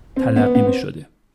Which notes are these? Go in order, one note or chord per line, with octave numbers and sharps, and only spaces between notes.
C4
B3
B3
C4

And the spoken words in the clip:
تلقی می شده.